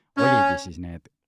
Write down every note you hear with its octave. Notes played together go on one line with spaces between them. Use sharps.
C#4